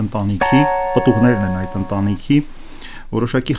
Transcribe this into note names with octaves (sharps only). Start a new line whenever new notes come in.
C#5 F#5 A5 A#5